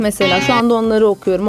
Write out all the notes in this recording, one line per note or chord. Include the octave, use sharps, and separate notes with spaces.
C3 C#4
B2
C3